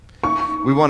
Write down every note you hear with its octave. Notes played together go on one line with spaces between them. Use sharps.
C#6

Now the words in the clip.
We want